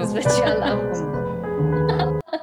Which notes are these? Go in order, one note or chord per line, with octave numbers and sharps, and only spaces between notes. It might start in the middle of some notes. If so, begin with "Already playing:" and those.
Already playing: C2 B2 G#3 C5
C2 B4 D5
B2 G#3 G#4 C5
F1 B4
G#4
D#2 D3
B4
G#4 C5